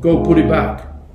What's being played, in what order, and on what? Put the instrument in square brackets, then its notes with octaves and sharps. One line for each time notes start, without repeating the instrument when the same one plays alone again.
[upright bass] C#2 [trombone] G#3 [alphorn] F4